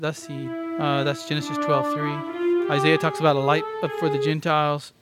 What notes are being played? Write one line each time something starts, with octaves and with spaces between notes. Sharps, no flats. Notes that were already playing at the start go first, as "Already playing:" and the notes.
E4
D4
E4
F4
G4
G#4
G#4
A4
G#4